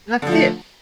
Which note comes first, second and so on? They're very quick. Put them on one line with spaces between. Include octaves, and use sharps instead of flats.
D3 F3 A3